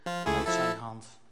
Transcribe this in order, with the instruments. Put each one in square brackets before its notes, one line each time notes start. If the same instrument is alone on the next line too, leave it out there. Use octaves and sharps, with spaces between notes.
[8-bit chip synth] F3 F4
[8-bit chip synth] C#2 A3 E4 [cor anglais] G#4
[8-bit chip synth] F3 A4 [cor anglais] E4